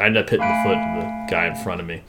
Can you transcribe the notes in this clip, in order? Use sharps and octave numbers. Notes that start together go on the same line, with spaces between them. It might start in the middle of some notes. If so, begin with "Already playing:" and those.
A3 F5 G#5 B5 F#6 D7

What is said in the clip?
I ended up hitting the foot of the guy in front of me.